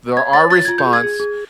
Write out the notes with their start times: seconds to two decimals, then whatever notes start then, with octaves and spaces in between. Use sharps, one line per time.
0.17 C#5 G#6
0.33 C#5 A6
0.50 F4 A6
0.65 F4 G#6
0.78 G6
0.86 G#4
0.93 G#6
1.03 G#4
1.20 G#4